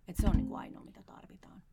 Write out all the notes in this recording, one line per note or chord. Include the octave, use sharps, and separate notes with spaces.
E4
B3
C4